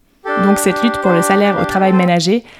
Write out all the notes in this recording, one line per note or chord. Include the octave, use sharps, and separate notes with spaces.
D4 G4 A4
D4 G4
D4 G4 C5
D4 G4 D5
F5
D5
C4 A4
C5